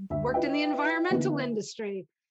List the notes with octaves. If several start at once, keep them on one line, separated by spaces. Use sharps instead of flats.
D2 E5
E4 F4 B4 D#5 E5 G5
D3 E3 A#3 B3 D#4